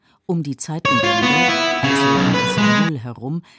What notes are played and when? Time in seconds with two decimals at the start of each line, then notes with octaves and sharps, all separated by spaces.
0.85 C#5
1.04 F4
1.23 B3
1.49 E4
1.84 C#3
2.16 B1
2.34 B4
2.58 G#3